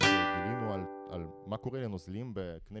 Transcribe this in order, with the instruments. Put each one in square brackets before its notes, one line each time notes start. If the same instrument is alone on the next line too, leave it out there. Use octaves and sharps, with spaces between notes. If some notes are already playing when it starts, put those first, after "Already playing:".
[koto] D4 G4 B4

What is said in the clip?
שגילינו על, על מה קורה לנוזלים בקנה